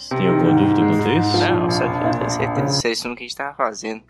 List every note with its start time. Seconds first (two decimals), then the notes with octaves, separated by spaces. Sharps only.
0.11 C3
0.29 D#3
0.47 G#2
0.63 G#2
0.82 G#3
0.99 G#2
1.17 G#2
1.34 F3
1.51 A#1
1.68 A#1
1.86 A#1
2.04 A#2
2.21 A#1
2.39 A#1
2.56 C#3